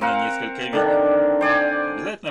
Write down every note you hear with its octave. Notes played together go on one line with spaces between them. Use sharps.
C4 A#4 F5 F#5
D3 D#3 D4
C5 D5 G#5